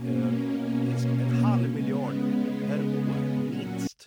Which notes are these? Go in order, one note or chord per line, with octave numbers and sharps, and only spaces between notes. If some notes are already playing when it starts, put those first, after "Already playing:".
Already playing: B2 A#3 C#4
C#3 G#3 B3
A#2 F#3 C#4 F#4